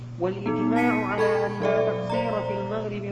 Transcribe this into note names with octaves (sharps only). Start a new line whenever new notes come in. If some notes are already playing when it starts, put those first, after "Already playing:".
B3 D#4
A5 B6 C#7 D#7
A4 B5 C#6 G#6
F#3 A4 D5 E5
C5 D5 A#5